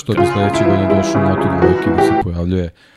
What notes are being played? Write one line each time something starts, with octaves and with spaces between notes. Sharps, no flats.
C#3 F4
C#2
E4
E3
G3 E4
C#3
C#2
E3 F#4
A2
G4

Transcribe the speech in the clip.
Što bi sledeće godine došao u Moto dvojke gde se pojavljuje